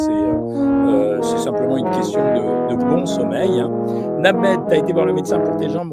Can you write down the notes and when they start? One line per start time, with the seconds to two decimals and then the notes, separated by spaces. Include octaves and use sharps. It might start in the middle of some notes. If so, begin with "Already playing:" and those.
Already playing: D#4
0.23 A#2
0.55 C#4
0.87 E2 B2
1.18 A#3
1.49 G#2 E3 G#3
1.80 F#3
2.12 E2 B2 G#3
2.44 B3
2.75 F#2 C#3 E3 B3
3.06 G#3
3.37 A#2 F#3
3.69 G#3
4.00 E2 B2
4.32 A#3
4.63 F#2 E3 G#3
4.94 F#3
5.26 G#2 E3 G#3